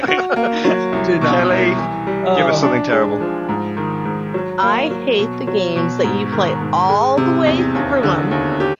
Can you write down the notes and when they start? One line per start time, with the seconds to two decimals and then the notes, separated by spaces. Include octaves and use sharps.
0.08 F#4
0.36 A#3
0.65 F#3
0.93 C2
1.21 B2
1.50 C2
1.79 E3
2.07 G3
2.35 E3
2.63 D4
2.92 G#3
3.20 F3
3.49 G#2
3.77 D#3
4.05 G#2
4.34 F#3
4.62 A#3
4.90 F#3
5.19 B2
5.47 F#3
5.76 B2
6.04 G#2
6.32 D#3
6.61 G#2
6.89 G#3
7.17 C3
7.46 E2
7.75 D#2
8.03 D3
8.31 D#2
8.60 G4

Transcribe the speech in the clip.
go in. Denied. Kelly, give us Oh. something terrible. I hate the games that you play all the way through them